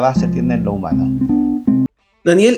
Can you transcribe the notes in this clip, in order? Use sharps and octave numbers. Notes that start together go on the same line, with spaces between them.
C2 C3 F3 G#3
C2 C3 G#3 C4
C4
B3 D4
C3 G#3 C4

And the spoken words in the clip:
base tienen lo humano. Daniel,